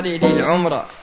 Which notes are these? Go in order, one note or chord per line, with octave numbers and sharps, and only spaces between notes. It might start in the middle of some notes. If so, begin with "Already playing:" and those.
F#3 B3 D#4 F#4 A#4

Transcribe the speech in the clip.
للعمرة.